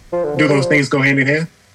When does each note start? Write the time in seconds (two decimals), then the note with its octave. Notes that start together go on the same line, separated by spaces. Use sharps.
0.13 F3
0.24 D3
0.36 F3
0.49 G3
0.60 F3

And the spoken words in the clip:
do those things go hand in hand,